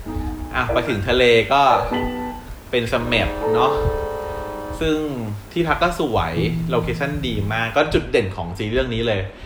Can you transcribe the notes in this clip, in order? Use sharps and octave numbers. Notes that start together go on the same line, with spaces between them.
B1 D#4
E4 A#4 D5
F6 G6
A#4 B4 C#5 D5 G#5 A5
B1 B3 G4 A5 B6 F#7
G#2 G3 D#4
A4 A5 A#5
A#2 E3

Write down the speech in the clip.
อะไปถึงทะเลก็เป็นเสม็ดเนาะซึ่งที่พักก็สวย location ดีมาก ก็จุดเด่นของซีรีส์เรื่องนี้เลย